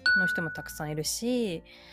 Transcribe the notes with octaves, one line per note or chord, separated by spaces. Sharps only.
F#6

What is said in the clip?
の人もたくさんいるし、